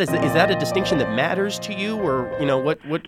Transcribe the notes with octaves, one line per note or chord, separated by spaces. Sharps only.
A#2 F3 C4 D#5
D5
D#5
D5
C5
D5
C5
C5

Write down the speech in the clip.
Is that, is that a distinction that matters to you, or you know, what what